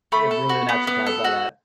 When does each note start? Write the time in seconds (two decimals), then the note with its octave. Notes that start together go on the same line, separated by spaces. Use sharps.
0.12 A3 B5
0.31 A4
0.49 F#4
0.69 B3
0.87 B3
1.06 A4
1.24 F#4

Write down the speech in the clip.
am really not surprised by that.